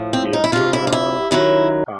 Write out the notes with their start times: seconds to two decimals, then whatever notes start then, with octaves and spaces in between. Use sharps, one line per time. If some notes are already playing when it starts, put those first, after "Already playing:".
Already playing: A2 F3
0.13 C4
0.33 D#4
0.44 E4
0.52 D2 C3 F3 F4
0.73 E4
0.87 F4
0.93 E4
1.31 F#2 D#3 F#3 E4